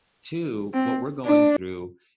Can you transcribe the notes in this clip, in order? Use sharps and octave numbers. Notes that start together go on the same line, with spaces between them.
C4
D4